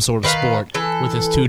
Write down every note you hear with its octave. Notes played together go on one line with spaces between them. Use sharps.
D#3 B4 F5
E3 A4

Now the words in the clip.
sort of sport with his two